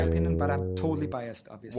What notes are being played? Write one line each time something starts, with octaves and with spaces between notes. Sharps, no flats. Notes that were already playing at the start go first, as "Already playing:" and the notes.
Already playing: E2
F#2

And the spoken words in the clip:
my opinion, but I'm totally biased, obviously.